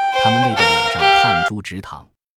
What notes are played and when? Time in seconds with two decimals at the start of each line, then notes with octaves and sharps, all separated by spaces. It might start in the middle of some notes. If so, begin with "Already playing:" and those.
Already playing: G5
0.13 C5
0.56 A#4 F5
0.99 G4